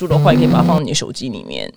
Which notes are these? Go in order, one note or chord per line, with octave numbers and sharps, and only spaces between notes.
D3
B3
F3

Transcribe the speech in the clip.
书的话，你可以把它放到你的手机里面。